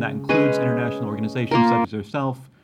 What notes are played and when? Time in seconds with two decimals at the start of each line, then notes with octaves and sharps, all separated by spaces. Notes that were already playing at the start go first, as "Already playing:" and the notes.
Already playing: C#3 G#3
0.29 G#3 C#4 G#4 B4
1.51 A#3 F4 A#4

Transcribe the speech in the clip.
That includes international organizations such as ourselves,